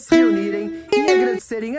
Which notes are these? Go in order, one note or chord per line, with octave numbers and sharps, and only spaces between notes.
E4
G#4
F#4